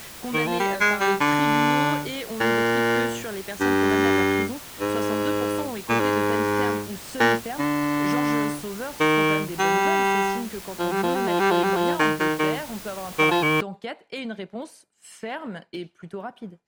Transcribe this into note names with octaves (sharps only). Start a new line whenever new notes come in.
D#3
F3
G3
G#3
G3
D3
A#2
G2
G#2
A#2
G#2
A#2
D3
D#3
G3
F3
G3
F3
G3
F3
G3
F3
G3
F3
D#3
D#3
D#3
D#3
F3
D#3